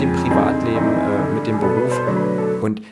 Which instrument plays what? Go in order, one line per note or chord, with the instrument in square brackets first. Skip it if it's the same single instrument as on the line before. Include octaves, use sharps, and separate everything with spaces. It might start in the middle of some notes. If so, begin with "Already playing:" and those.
Already playing: [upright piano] F2 C#3 F3 G#3 C#4
G2 D3 G3 C4 D#4 G#4
G2 E3 G3 C4 D#4
G2 D3 G3
G#4
B2 G3 B3 A4
B4
C5
D3 F#3 A3 D4 C#5
B4
A4